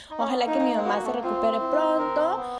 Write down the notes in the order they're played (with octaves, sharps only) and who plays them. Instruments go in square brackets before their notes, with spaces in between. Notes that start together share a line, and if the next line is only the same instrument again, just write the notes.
[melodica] D#4
C#4
B3
A#3
[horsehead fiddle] D#4
[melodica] C4
[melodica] B3 [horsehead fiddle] F#4
[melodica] A#3
A3
A#3
[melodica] C4 [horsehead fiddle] F4
[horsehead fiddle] E4
A#4
[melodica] B3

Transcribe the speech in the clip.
ojalá que mi mamá se recupere pronto.